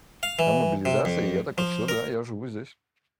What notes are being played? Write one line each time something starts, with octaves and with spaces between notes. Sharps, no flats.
F5
E3
C3
F2
F3
A#4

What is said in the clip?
Там мобилизация, и я такой, все, да, я живу здесь.